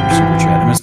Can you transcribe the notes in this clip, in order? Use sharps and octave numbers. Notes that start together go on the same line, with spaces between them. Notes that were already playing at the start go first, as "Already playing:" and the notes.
Already playing: G#1 C3 G5
E3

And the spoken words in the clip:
your super chat. And Miss